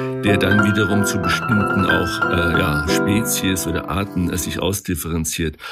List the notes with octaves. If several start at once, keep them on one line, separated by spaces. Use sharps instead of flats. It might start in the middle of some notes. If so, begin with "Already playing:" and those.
Already playing: C3
G3 C4 F4
G6
A2 F6
G3 B3 F4
E2 E6
F6
E6
F6
C3 F3 B3 E6
F6
E6
A2 G6
F3 B3 F6
D3 F6
G3 B3 E4